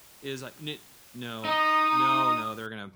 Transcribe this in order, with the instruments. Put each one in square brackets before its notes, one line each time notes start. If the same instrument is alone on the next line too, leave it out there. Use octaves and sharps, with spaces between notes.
[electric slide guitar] D#4 [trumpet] D#6